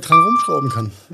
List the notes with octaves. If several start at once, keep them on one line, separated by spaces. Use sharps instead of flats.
D6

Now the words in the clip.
dran rumschrauben kann.